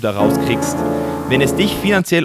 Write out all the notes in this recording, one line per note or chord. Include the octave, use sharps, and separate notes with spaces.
E2 C#3 F3 A3 C#4
C#4
C#4
D4
E2 C#3 F3 A3 D4
E2 C#3 F3 A3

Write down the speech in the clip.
daraus kriegst. Wenn es dich finanziell